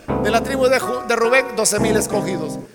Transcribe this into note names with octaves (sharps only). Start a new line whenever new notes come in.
C#2 G#2 G3 A3 B3 C4
F#4 D#5
F#4 A#4 B4
C2 C#3 E3 A3 A#3
C3 D#3 G3 G4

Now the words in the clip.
de la tribu de, Rubén, 12 mil escogidos.